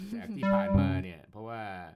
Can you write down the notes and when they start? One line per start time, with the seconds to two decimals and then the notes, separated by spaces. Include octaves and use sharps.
0.43 G3
0.74 F#2 C3 C#4